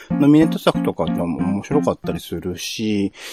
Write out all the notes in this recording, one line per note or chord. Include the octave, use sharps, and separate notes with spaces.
F3 A#3 C#4
F3 A#3 C#4
F3 A#3 C#4
F3 A#3 C#4
F3 C4
F3 C4
F3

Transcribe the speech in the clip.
ノミネート作とかってのも面白かったりするし、